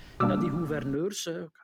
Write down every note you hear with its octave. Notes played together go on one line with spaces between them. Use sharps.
B2 G3 A#3 D4 D6 E6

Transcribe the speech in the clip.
ja, die gouverneurs, uh,